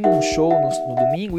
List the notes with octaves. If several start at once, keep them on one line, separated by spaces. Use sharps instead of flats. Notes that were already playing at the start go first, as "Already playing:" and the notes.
D#4 G4 A#4 E5 F#5
E5 F#5
E5 F#5